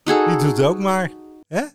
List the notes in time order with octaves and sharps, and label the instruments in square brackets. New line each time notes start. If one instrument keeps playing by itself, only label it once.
[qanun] D#4 F#4 G#4 A4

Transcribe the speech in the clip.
Die doet ook maar. Hè?